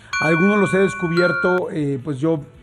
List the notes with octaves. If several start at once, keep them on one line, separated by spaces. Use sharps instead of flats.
C#6 F#6 D7
F6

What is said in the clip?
Algunos los he descubierto, eh, pues yo